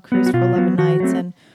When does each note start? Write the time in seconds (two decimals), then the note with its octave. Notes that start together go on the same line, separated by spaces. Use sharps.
0.12 F#3 B3
0.26 F#4
0.33 B2 F4
0.56 F#3 B3
0.78 D#3 F#4
1.00 F#3 A3 C4